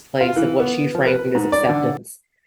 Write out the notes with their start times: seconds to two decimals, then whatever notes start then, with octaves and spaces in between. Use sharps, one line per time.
0.21 F4
0.36 E3
0.60 B3
0.95 F3
1.06 B4
1.35 G#2
1.52 D5
1.69 D3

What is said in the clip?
place of what she framed as acceptance.